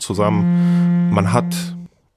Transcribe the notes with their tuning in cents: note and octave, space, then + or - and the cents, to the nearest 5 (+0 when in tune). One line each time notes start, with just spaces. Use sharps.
F3 -5